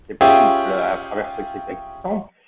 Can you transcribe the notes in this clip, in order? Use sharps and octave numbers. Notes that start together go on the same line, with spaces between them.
C#4 F4 G4 G#4 E5 G5